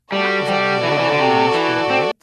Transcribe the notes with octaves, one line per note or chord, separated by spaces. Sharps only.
G3 F#4 A4 D5
G3
E3
D3
E3
D3
C3
E3
C4